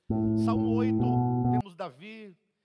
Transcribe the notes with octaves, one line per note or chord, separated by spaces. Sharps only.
A2
A2
B2
B2